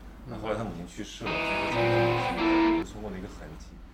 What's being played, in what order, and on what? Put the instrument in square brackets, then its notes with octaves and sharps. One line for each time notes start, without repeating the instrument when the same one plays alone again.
[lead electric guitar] E3 D#4
[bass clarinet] A#2 [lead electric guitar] B3 C4
[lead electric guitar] A#3 A4 [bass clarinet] E4